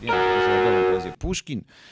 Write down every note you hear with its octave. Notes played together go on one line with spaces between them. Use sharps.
F#4 A#4